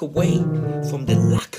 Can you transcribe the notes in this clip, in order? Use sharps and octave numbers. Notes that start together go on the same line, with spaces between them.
B2 D#3 F3
D#3
D3
A2 D#3 F3